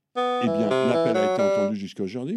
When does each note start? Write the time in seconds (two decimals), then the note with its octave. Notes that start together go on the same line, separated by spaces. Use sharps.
0.17 B3
0.46 E3
0.70 C3
0.93 E3
1.15 F#3
1.38 G3